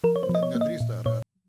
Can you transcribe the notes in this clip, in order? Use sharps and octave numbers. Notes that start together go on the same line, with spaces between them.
F3 A#4
C#5
C5
F3
D#5
C#5
A#3
D#5
A#2
A#2 C#5